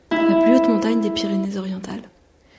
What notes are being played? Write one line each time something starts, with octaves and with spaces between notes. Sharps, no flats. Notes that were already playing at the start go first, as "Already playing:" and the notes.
E4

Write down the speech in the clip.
La plus haute montagne des Pyrénées-Orientales.